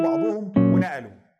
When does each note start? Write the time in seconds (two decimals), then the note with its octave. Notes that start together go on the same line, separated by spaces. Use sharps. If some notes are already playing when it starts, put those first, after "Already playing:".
Already playing: E4
0.56 A#2 F#3 C#4